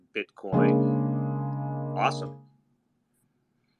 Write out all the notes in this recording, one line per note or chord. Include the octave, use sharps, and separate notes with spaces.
C#3 G#3 A#3 D4